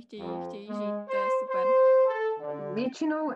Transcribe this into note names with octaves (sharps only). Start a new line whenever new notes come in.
F2
G#3
C5
C5
A4
D3